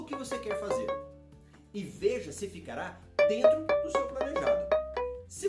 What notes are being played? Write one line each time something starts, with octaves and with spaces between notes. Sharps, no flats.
C#5
C#5
D5
C5
C#5
D5
D#5
D5
C#5
D#5
C#5
D5
D#5
B4